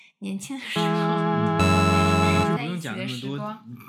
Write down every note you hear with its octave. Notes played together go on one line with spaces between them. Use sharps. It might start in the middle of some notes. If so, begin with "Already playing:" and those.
E3 G#3
F#2 E6